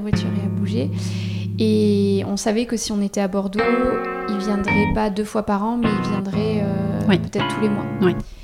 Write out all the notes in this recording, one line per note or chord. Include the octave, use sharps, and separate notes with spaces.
G#2 F3 F#3
F#3 A#3 C4
E2 G2 A#4
F2 B2 D#3 F3 B3 C4
E2 A2
C#2 A2 C#4 D4 F4 B5